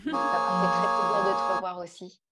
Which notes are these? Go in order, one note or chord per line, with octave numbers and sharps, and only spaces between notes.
A#3 G#4 C#5 G#5